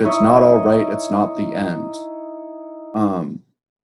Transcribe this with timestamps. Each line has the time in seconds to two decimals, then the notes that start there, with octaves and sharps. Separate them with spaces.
0.04 D#4 E4 C#5 D#5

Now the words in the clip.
it's not all right, it's not the end. Um,